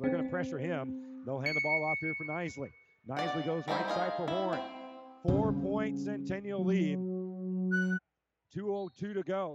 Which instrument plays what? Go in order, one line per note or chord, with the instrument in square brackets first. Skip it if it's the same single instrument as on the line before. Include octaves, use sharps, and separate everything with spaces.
[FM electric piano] C4
C#7
[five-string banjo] D5 F#5
G3 D#4 E4 G#4 C5
G#4 D#5 F5
E4
C4
[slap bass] C#3 G3 C4
[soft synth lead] F#3
[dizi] F#6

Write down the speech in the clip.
They're going to pressure him. They'll hand the ball off here for Nisley. Nisley goes right side for Horn. Four point Centennial lead. 202 to go.